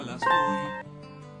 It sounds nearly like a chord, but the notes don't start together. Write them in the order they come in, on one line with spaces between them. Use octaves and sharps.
A#5 C5 A5